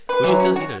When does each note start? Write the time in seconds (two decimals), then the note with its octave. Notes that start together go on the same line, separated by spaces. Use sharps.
0.09 B4
0.24 E3 F#3
0.40 C#4
0.56 F#4